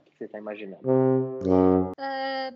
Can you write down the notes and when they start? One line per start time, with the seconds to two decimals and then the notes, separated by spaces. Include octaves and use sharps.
0.85 C3
1.44 F#2